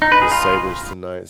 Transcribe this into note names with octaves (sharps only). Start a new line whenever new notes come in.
D#4
B4
G#4
F4